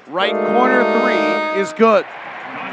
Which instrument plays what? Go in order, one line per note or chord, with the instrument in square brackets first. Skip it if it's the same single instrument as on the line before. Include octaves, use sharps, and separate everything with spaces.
[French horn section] G#3 A3 F#4 [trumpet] D#4 [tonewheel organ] A#4 D5 F5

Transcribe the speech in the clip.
Right corner three is good.